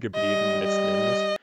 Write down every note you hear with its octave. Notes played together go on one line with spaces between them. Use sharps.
G3 D#5
D#5